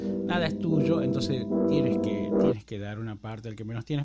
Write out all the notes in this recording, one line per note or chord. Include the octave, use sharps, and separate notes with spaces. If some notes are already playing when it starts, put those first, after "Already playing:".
Already playing: G#2 G3 B3 E4 A#4
G#2
G3 B3 E4 A#4
G#2
G3 B3 E4 A#4
G#2
G3 B3 E4 A#4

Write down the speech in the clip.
nada es tuyo entonces tienes que tienes que dar una parte al que menos tienes